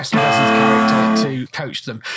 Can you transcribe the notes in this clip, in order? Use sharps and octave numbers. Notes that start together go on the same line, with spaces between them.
A2 A3 F5